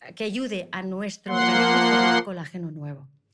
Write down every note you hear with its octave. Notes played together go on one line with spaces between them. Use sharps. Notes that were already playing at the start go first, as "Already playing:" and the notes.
F3 A#3 F#5 C6